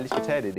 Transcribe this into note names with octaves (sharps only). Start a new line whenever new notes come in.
E3 G3 A3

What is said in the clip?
lige skal tage det et